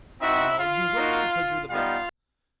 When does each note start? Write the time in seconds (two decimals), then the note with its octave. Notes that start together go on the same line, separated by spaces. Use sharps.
0.21 C4 D#4 E4 F#4 E5
0.59 F4 F5
0.96 A#3 D#4 F#4
1.70 G3 B3 D#4 F4 F5